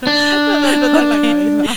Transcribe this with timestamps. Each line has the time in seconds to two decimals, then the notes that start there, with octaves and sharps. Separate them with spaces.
0.07 D4